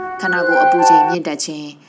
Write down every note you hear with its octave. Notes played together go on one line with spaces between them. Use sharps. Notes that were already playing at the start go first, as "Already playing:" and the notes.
Already playing: F#4
F#6
C5
G5
F#4 A5